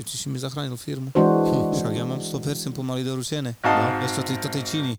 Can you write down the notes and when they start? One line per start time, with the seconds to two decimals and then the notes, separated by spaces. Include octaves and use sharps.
1.15 E3 G#3 D4 F#4 C5
3.64 G#1 G#2 F#4 D#5 F5 A5